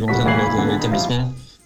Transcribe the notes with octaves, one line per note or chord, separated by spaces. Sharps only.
D1 G3 F#4 B6
E1 E3 A#3 G#6 C7 F#7
A#2 B5
D3 B3
D#4
F3 G3 E4 F4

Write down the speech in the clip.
vendraient dans leur établissement.